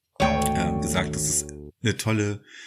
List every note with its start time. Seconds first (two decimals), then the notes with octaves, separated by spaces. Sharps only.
0.20 G#1 D2 D3 A3 C#5 G5